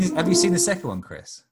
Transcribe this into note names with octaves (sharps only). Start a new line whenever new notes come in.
D#4
E4
A3
F4